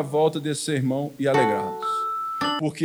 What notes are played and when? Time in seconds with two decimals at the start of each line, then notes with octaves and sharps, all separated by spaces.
1.34 F#4 A4
1.83 E6
2.41 D4 A6 F#7